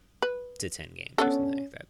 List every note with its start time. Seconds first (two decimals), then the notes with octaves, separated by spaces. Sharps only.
0.22 B4
1.18 B3 C#4 D4 A4